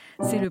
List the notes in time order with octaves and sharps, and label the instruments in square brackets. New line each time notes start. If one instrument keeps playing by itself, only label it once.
[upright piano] B2 G3 D5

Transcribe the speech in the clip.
c'est le